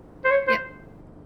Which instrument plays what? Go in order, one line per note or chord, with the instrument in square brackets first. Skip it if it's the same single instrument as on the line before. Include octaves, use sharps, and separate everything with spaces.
[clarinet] C5
C#5
C5